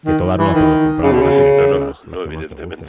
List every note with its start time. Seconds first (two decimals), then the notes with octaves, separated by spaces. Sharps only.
0.06 D#3
0.38 E3
0.55 D#3
1.03 C#3
1.12 B2
1.22 C#3